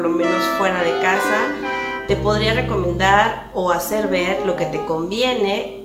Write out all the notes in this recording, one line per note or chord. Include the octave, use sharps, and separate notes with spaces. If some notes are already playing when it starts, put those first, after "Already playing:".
A#4 D5 E5
G#4 A4 F5 F#5
G4 B4 C5
B3 C4 E4 C5 G5 B5
C2
D4
C#4
F4
G#4
D#3
G#4